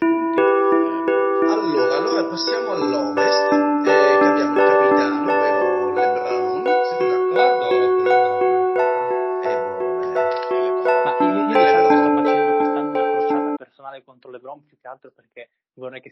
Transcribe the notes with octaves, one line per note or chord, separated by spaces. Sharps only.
E4
G4 B4
E4
G4 B4
E4
G4 B4
E4
G4 B4
D4
G4 B4 D5 A5
D4
G4 B4 D5 A5
D4
G4 B4 D5 A5
D4
G4 B4 D5 A5
F#4
B4 F#5
F#4
B4 F#5
F#4
B4 F#5
F#4
B4 F#5
F#4
B4 E5 A5
F#4
B4 E5 A5
F#4
B4 E5 A5
F#4
B4 E5 A5
D4
A4 C5 G5
D4
A4 C5 G5
D4
A4 C5 G5
D4